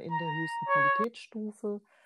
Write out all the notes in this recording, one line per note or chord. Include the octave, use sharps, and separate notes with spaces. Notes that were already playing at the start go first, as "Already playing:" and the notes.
A#5
C#5